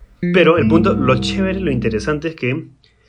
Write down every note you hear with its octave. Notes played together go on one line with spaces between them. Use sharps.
F3
C2 G#2 A3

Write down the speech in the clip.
Pero el punto, lo chévere, lo interesante es que